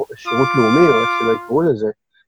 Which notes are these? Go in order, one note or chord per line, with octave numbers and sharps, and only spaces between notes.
F4 D6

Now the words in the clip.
שירות לאומי, או איך שלא יקראו לזה.